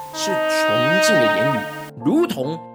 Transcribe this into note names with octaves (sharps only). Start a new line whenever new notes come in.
D#4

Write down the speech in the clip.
是纯净的言语，如同